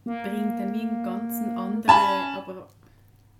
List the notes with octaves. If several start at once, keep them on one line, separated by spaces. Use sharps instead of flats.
A#3
C#4 G#5 A5 B5